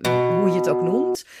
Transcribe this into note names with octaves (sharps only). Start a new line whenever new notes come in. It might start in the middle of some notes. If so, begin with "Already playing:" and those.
B2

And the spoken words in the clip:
hoe je het ook noemt.